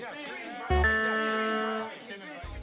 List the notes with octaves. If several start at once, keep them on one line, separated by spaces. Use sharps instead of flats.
D2 F#4
A3 A6